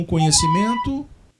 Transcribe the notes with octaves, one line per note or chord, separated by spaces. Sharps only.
G5
G#5
B5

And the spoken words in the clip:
o conhecimento,